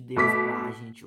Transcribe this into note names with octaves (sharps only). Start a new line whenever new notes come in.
B2 A3 D6 B6